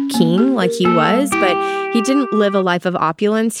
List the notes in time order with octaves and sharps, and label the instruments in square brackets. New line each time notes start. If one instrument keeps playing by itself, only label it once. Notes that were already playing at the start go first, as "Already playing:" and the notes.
Already playing: [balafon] C#4
A#3
G4
A#4
[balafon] A#3 [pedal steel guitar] A4
[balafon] G3
[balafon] E4 [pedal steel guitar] G4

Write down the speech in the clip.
king, like he was, but he didn't live a life of opulence.